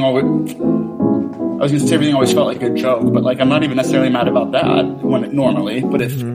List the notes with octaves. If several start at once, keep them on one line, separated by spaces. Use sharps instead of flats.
D#3 G#3 B3 E4
E3 A3 C4 F4
A2 F3 G#3 C#4 E4
G3 B3 E4
B2 G#3 C4 D#4
A2 F#3 A#3 C#4 F#4
G3 A#3 D#4 F#4
B2 F#3 A3 D4
D3 G3 C4
D#3 G3 C4 F4
F3 G#3 C#4
C#3 E3 G#3 C#4 F#4
G#3 B3 E4
D3 G3 B3 D#4
F#3 A3 C#4 F#4